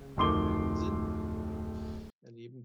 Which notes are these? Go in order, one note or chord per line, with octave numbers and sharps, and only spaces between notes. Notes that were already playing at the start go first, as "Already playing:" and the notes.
D1 F2 D#3 C6 D6 G7